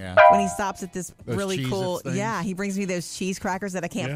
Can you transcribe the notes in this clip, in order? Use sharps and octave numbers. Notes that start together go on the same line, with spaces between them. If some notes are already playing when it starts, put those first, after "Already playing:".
D#5 F5 G5 B5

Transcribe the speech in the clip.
Yeah. when he stops at this Those really Cheez-Its cool, things. yeah, he brings me those cheese crackers that I can't Yeah.